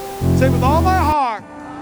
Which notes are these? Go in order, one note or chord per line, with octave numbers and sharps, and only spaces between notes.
F1
E2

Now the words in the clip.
Say, with all my heart,